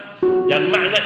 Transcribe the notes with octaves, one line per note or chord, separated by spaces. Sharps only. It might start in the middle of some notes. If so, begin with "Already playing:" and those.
F#4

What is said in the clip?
Dan makna